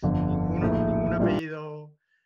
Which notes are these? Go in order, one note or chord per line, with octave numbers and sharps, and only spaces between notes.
G1 F2 D3
A#1 A2 A3 D#4
A#2 G3 D4 F4